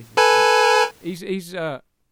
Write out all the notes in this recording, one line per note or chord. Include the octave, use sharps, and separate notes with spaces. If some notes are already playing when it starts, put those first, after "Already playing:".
A4 B4 G#5